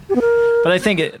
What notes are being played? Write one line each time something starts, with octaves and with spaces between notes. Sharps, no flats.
G4
B3
A#4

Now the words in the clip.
But they think it,